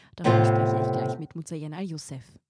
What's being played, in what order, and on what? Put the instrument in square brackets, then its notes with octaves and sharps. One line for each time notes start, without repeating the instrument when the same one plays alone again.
[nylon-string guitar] A2 C3 B3 C4 F4